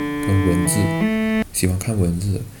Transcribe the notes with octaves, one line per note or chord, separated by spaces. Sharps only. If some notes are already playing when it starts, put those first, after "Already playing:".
Already playing: D3
E3
A3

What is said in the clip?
跟文字，喜欢看文字，